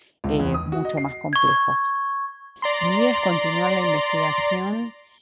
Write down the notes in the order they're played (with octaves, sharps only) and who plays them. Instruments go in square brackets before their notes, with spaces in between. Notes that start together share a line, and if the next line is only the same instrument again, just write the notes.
[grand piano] C#2
E2
D#6
F#4
D#5
C7
[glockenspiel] C#6 G#6
[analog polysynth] D5 A#5 C6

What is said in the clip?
eh, mucho más complejos. Mi idea es continuar la investigación